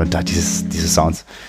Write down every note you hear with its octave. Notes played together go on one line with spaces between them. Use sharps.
F3 C#4
G#3
F2
F2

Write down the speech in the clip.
Und da dieses, diese Sounds